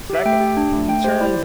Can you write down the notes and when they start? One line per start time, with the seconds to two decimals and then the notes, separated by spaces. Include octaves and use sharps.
0.10 G4
0.15 E5
0.25 A3 G5
0.41 G4
0.57 D4
0.73 A3
0.89 A3 G5
1.04 G4 C5
1.20 E4 D5